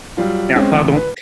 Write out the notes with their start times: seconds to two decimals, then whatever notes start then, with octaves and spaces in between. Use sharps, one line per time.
0.17 F#3 G3 F4
0.56 G#3 C4 C#4
0.73 A1
0.96 B4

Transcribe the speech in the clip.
Ja, pardon.